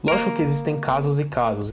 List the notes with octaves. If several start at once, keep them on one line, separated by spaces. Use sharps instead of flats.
A#3 A#4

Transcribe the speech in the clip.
Lógico que existem casos e casos.